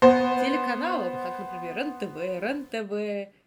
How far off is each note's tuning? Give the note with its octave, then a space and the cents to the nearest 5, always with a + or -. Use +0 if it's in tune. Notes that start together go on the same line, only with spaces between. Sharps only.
B3 +0 C5 +0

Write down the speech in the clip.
телеканалов, как, например, НТВ, РЕН-ТВ.